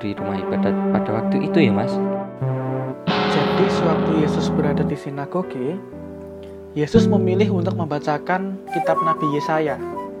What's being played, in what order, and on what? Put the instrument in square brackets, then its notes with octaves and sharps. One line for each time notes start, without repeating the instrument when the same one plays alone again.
[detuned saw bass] G3
C3
[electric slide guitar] E2 F#3 G3 G#4 C5 F#5
[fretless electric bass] A2 F#3 A3
[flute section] G5
C#5
C#6
C#6
B5
F4
C#5
F4
B5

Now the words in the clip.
di rumah ibadat pada waktu itu ya Mas? Jadi sewaktu Yesus berada di sinagoge, Yesus memilih untuk membacakan kitab Nabi Yesaya